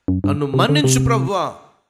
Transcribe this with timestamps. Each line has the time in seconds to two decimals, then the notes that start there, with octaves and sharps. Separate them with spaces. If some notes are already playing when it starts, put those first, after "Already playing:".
0.08 F#2
0.24 G2
0.54 C3
0.69 D3
0.84 C3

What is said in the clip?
నన్ను మన్నించు ప్రభువా